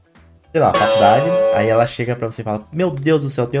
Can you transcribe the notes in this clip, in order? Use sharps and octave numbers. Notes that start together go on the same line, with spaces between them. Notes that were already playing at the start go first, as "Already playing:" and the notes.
A2 B3 C#5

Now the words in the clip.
sei lá, faculdade, aí ela chega para você e fala: Meu Deus do céu, tem